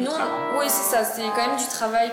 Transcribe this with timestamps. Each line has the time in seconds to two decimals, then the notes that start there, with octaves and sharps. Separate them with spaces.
0.14 D4 E4 A#4 E5
0.60 G3 A3
1.18 C4 C5 D#5 G#5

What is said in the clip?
Non, travail? oui, c'est ça. C'est quand même du travail